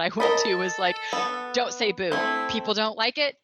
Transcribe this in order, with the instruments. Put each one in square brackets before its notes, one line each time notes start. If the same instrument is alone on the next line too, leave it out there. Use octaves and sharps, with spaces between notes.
[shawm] A4 [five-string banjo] A#4 D#5 B5
[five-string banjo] B3
[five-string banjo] A3 C4 [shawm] E4